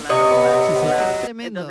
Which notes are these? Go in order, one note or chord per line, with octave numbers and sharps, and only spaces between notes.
C3 C#5 D#5
B3
C3
B3
F#3